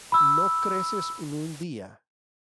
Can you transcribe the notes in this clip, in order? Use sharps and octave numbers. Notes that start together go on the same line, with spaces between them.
B5 E6